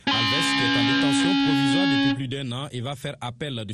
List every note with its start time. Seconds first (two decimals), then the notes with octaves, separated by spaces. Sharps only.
0.08 C#4 C6